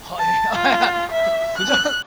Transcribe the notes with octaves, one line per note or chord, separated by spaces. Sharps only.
A5
F4
E5
F#6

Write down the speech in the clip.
はい。はいはい。すごい。